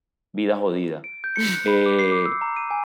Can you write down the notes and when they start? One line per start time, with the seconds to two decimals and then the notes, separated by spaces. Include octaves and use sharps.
1.04 D7
1.24 G6
1.36 C#7
1.53 F#6
1.68 B5
1.86 D6
1.99 C7
2.12 D6
2.26 E6
2.41 A#5
2.56 D#7
2.71 G#5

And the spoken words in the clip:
vida jodida. Eh,